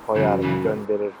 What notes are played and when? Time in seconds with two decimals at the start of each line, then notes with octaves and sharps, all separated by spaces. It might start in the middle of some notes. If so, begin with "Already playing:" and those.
0.16 F#2 C#3 E3
0.43 C#3 E3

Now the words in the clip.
koyar gönderir